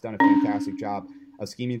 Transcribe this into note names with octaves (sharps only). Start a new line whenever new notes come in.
C#4 D4